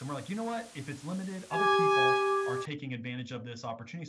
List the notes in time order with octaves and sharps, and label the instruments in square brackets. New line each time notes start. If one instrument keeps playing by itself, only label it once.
[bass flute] G4 [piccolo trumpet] G#5